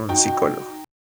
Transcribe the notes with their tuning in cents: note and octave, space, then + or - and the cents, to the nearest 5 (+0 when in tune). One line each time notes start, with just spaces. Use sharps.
D#4 -5 F#4 +0 G5 +0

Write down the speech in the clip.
un psicólogo.